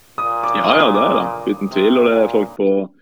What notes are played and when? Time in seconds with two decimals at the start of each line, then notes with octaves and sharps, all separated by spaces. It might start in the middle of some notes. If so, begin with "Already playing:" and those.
0.18 A#2 D#6
0.44 D6
0.69 D#6
0.95 D6
1.70 C3
2.09 A#2